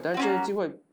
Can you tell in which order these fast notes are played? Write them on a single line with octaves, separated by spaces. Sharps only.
F#4 C4 C#4 A#3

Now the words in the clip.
但是这些机会